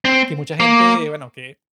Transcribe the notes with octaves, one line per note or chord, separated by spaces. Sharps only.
C4
A#3